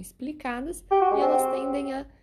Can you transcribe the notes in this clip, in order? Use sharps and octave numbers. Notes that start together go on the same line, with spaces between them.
G4
F#4
G#3
C4